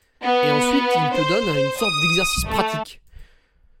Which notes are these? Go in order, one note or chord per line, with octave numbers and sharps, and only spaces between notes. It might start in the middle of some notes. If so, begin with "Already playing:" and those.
B3
C5
D#6
A3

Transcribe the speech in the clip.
et ensuite il te donne une sorte d'exercice pratique.